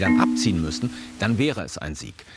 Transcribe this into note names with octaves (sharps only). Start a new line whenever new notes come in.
B3 D#4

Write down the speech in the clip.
dann abziehen müssten, dann wäre es ein Sieg.